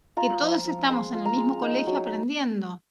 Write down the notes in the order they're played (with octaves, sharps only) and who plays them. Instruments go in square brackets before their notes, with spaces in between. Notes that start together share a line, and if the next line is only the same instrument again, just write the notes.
[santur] F4 A#5
F3
F3
G#3 C6
F4
A#5
G#3
D#4
F#3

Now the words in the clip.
que mm. todos estamos en el mismo colegio aprendiendo.